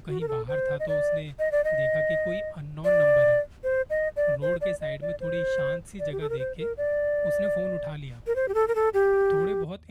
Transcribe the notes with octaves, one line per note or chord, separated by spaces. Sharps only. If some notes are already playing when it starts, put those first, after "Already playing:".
F#4
A#4
A4
C5
D#5
D5
D#5
D5
D#5
D5
C5
D#5
D5
C5
D5
D#5
D5
C5
D5
G4
A4
A#4
C5
A#4
D5
A#4
C5
G4
A4
A#4
A4
G4